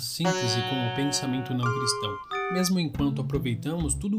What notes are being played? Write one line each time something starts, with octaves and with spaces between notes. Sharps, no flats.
F#3
G#4 C6 D6 F6
G4 F#5 D#6 A6 D7
C#3 A3
E3
C#2